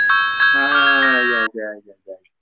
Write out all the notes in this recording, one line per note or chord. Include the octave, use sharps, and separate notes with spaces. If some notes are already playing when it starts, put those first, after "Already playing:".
Already playing: G#6
C#6 E6 G6
C#6 E6 G6 G#6
D6 F6 G6
G#6
D6 F6 A#6